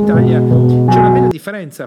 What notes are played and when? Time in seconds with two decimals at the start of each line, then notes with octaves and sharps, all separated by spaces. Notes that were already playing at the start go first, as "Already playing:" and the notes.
Already playing: G#3
0.14 B2
0.51 B2
0.88 F#3 G#5